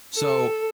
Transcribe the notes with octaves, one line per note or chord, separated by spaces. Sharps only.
A4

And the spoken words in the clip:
So